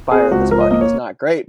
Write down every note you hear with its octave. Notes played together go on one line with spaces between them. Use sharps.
C4 G#4
C#2 F#4
F3 A#4
D#5
A#3 D#5
C#5